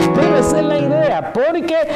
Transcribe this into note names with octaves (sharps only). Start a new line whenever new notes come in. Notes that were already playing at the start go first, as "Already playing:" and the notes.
Already playing: E3 F#3 C#4 F#4
B3
G#3 G#4
B3
B3
C#3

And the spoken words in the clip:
Pero esa es la idea, porque